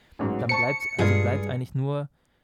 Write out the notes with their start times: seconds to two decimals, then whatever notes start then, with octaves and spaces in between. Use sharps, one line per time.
0.19 A1 G#2 F#3
0.49 C5 A5 C#6 C#7
0.98 G2 G3 G#3 F4 G#4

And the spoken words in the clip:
Dann bleibt, also bleibt eigentlich nur